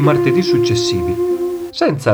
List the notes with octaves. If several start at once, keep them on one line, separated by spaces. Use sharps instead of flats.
F#4
F4
F4